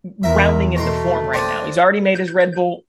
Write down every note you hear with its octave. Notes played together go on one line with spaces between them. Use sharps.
E2 A#4 E5
B2 A3 A#5 C6
C4 D4 D#6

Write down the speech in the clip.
rounding into form right now. He's already made his Red Bull.